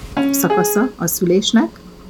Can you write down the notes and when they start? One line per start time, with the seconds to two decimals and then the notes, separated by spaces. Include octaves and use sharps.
0.17 C#4
0.50 G#4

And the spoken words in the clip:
szakasza a szülésnek.